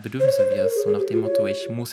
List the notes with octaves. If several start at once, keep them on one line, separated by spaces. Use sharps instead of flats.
C5
C#5
C5
C#5
A#4
G#4
G#4
G4
F4
C#5